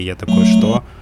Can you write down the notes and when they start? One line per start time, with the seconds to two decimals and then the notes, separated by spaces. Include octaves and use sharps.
0.28 F#3 A3
0.62 G3